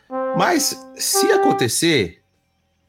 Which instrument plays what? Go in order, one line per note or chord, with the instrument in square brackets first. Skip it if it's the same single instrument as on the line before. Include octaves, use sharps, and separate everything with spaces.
[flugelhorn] C4
G4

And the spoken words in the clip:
Mas se acontecer,